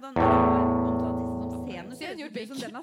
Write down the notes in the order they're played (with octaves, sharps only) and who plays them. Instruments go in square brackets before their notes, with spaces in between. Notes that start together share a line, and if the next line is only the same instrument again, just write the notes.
[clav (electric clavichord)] E2 A2